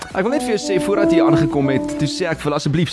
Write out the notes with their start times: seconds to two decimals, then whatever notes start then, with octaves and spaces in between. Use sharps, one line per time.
0.28 B3
0.62 D4
0.96 E4
1.64 D4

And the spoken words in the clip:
Ek wil net vir jou sê voordat jy aangekom het, toe sê ek vir asseblief